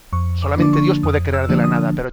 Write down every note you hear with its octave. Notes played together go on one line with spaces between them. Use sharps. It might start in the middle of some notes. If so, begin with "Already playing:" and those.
F2 C#6
D6
D3 F3 A#3 D4 D6
C#6
F2 D#6
E6
D3 F3 A#3 D4
D#6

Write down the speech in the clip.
Solamente Dios puede crear de la nada, pero